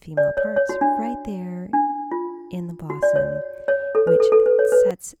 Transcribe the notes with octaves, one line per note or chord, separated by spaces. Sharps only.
D5
C#5
C#5
F#4
D4
D4
F4
F#4
D5
C#5
C#5
A4
B4
A4
A4
B4
C#5
B4